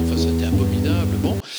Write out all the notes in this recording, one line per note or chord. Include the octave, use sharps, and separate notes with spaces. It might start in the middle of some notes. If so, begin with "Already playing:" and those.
Already playing: E2
E2
G2
G2
G3